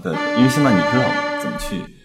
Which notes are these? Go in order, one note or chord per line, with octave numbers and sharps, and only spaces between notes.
D4 D5